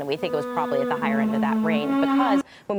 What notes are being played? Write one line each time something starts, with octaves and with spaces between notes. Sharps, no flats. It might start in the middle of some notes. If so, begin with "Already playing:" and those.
B3
A3
C#4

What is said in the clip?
And we think it was probably at the higher end of that range because when